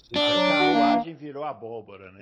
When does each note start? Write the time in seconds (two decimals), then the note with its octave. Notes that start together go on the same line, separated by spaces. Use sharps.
0.16 D4
0.36 F#3
0.60 F#4
0.74 A#3